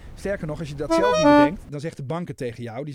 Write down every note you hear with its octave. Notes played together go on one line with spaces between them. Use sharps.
E4
B4
D#5
D4